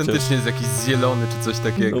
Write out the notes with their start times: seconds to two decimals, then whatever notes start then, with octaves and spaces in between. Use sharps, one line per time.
0.18 C3
0.63 C3
0.78 A#2
0.94 A#2